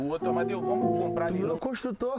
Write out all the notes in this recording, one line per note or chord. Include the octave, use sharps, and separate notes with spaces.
A#2 F#4
G4
F#4
A2 E3 F4
E3